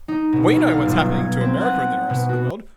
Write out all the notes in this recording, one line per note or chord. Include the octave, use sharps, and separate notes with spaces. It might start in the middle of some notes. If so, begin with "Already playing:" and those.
D#4
B2
B1
F5
G1
G#6
C4
F#5
B2
F#4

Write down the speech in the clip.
We know what's happening to America and the rest of the world.